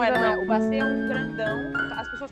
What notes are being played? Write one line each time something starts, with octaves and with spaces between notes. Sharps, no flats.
F#3 A6
A3
C#4 G6
D#3 G6
C#3 G#6
F6
F#6